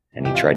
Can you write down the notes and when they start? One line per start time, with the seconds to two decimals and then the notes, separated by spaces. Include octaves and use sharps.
0.15 F2 C3 E3
0.25 G4
0.35 F4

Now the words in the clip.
and he tried